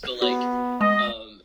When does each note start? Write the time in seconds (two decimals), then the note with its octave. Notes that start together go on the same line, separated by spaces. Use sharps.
0.22 B3 F#4
0.81 G#3 D#5